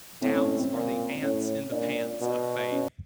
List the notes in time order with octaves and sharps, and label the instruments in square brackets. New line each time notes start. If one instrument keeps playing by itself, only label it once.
[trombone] A2 [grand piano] C4
[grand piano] C#4
C#4
C4
[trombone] A#2
[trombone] A2 [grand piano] C#4
[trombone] A#2 [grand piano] D4
[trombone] B2
[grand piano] C#4